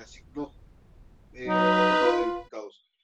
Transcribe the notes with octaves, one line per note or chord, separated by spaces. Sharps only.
F#3 D#4 B4
F4